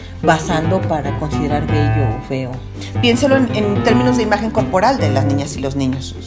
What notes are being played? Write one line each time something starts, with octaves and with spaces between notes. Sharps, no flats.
D#3
D3
A2
G#2
A2
B2
A#2
A2
A2
A#2
A#2
C3
B2
A#2
B2
C3
G#2